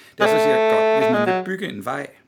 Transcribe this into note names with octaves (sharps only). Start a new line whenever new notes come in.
G#3
A3
A3
G#3
F#3